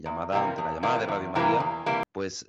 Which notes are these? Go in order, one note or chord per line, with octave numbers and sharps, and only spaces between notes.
E2
C3 E3 G3 A#3
E2
C3 E3 G3 A#3
E2
C3 E3 G3 A#3
E2
C3 E3 G3 A#3